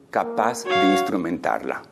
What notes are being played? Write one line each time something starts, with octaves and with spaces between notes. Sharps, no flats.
A#3
F#4 C#5 F5